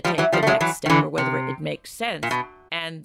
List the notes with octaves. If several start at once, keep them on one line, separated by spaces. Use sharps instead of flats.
F3 G3
E3 F#3
F3 G3
A3
F#3 G#3
E3 F#3
D#3
D3 E3
C3
A#2
B2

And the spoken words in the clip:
take the next step or whether it makes sense. And